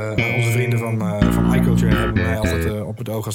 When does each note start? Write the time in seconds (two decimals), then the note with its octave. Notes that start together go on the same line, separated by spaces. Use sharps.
0.18 A#2
1.21 A#1
1.91 A#1
2.16 F2
2.44 E2